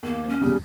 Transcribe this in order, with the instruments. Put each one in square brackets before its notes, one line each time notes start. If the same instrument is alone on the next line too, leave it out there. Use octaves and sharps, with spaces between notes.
[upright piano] D#2 [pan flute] A#3
[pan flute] C#4
[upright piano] C#3 G3